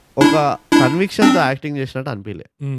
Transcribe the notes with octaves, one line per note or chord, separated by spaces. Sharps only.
D4 E4
D4 E4
C4 D4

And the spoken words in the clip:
ఒక కన్విక్షన్తో యాక్టింగ్ చేసినట్టు అనిపించలే